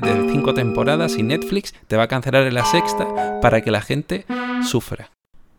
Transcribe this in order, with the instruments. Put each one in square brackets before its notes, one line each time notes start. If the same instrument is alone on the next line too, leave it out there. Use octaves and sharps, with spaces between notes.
[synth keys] A#3 G4 E6 D#7
[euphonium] G#3 [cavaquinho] C5 A5 B5 [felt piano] D6
[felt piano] F#5
[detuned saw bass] B3